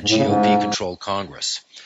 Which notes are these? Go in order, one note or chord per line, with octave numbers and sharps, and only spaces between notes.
G#2
A2
C#3
G#2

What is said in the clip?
GOP controlled Congress.